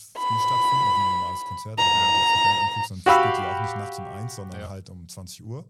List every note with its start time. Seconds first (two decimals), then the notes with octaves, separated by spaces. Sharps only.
0.18 B5
1.78 A#5
3.06 F#4 G4 F5 B5 E6